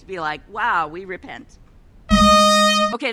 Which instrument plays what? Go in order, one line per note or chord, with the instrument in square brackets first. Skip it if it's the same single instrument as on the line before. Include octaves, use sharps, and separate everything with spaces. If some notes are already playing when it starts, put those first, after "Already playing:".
[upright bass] G#3 [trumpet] D#5